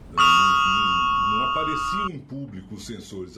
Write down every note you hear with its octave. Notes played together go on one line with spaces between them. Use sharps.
C#6 D#6 F6 F7